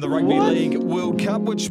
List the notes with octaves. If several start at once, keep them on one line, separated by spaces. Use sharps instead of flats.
C#4 F4
C4 D#4
F#3 A#3
F3 G#3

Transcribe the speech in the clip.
the Rugby What? League World Cup, which